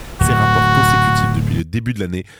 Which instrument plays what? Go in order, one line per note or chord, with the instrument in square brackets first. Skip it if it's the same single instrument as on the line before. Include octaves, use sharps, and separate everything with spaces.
[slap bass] D1 [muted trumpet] F#4